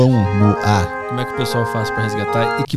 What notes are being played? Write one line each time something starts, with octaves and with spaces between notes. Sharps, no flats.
C4 A#5
G#4 G#5
A#3 D#5
G#4 C5
C4 C5
G#4 C5
C4 D#5
G#4 C5
A#3 A#4
A#3 C5
G#4
C4
G#4
G#4 G#5
A#3 D#6
G#4 F6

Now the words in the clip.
ão no A. Como é que o pessoal faz pra resgatar? E que